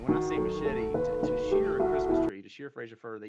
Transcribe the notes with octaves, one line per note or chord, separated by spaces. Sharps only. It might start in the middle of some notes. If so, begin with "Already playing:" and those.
D#3 F#4
F#3 A4
A3 A4
D#2 B4
D#3 B4
A3 G4
C2 F#4
B2 E4